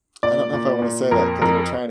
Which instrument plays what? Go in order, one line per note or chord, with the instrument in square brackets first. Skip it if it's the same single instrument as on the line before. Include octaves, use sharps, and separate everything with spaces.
[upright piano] A#2 D5
A#2
A#2
F2 A#4
F2 A#4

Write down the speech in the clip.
I don't know if I want to say that because we're trying